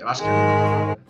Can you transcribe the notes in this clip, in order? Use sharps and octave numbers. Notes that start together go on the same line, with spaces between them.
G#2 D#3 G#3